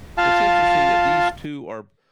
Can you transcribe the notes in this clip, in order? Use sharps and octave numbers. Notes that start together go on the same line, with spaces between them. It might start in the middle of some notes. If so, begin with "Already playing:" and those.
F4 F5 A5